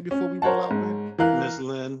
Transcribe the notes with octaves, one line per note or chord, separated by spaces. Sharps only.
C#4
A#4 C5 C#5 F#5 A5
G#2
E3 A#4 F5 F#6